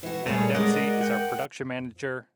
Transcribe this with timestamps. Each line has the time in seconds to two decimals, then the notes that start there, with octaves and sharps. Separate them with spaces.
0.03 E3 F#4
0.27 A#2 G3 A3 G#4 C#5
0.54 G#3 A#4 D5 D#5 F#5
1.01 F#5 G5